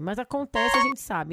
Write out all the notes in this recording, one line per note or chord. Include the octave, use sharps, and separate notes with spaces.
C#5 A#5 C6
C#6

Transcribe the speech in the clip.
Mas acontece, a gente sabe.